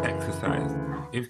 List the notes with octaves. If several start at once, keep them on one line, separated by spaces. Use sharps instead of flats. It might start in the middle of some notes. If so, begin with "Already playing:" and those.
Already playing: F#2 C#3 E3 B4
D2 C#3 E3